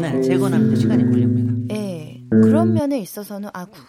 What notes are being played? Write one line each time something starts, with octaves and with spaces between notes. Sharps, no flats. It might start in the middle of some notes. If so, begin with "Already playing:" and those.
Already playing: E3
C3
A2
B2
A2
B2
A2